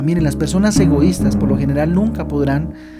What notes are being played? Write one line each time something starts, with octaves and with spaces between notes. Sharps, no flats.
C#2
D#2 D3 E3 C#4
D#1 G2 G#3
D2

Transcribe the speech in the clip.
Miren, las personas egoístas por lo general nunca podrán